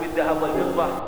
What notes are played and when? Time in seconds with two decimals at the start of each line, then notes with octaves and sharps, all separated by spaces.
0.22 D#3
0.54 F#3 C#4 G#4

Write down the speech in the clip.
بالذهب والفضة